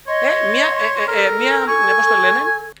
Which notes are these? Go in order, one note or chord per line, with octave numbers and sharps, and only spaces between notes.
C#5 D#5 C6
A4 A#4
G#5 C#6